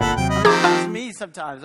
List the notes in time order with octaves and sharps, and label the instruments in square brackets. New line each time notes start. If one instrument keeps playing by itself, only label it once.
[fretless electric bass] G1 A#2 [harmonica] A4 F#5 B5
[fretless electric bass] D#2 C3 F#3 [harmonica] G5
[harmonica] D#5 B5
[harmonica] D#3 C4 G4 [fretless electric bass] F3 [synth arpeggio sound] G#4 A#5 D6
[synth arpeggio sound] F4 A5